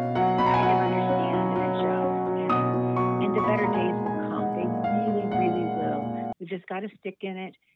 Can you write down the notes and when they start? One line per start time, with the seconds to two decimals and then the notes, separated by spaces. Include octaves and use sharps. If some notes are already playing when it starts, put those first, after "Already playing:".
Already playing: B2 C#4 F5
0.15 F#3 F#5
0.38 B2 B5
0.46 A#5
0.54 G#5
0.62 F#3 F#5
0.86 F#3
1.09 C#4
1.33 F#3
1.56 F#3
1.79 F#3
2.03 C#4
2.26 F#3
2.49 B2 D#6
2.74 B2
2.96 F#3 C#6
3.21 B2
3.38 C#6
3.43 A#2 B5
3.64 G#3 A#5
3.74 G#5
3.91 A#2
4.06 G#5
4.14 D#4
4.37 G#3 F#5
4.61 A#2
4.84 A#2 F5
5.08 G#3
5.31 A#2 F#5
5.54 A#2
5.78 A#2
6.01 A#2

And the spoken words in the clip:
kind of understand and adjust, and and the better days will come. They really, really will. We just got to stick in it.